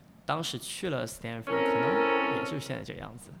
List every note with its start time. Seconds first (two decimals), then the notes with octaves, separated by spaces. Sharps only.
1.48 C4 C#4 E4 A4 A#4